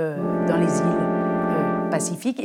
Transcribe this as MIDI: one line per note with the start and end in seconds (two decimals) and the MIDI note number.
0.17 2.20 53
0.17 2.20 56
0.17 2.20 57
0.17 2.20 61
0.17 2.20 62
0.17 2.20 67